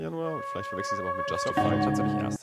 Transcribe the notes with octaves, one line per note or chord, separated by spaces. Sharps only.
C#5
D2 G#2 C#3 D#4 F#5